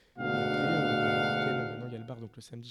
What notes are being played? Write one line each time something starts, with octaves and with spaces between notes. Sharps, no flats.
D2 G#2 B2 D4 F5 F#5